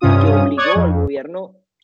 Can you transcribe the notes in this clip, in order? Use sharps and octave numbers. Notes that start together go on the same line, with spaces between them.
G2 C3 C#4 F4 D#6
C#5 D5 C#6 D#6 F#6 G#6
F2